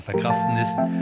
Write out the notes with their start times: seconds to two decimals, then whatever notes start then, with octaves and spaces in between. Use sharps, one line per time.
0.14 A2 F3 A3 G4 A#4
0.30 F5 A5
0.78 F3 A3 C4 E5 G5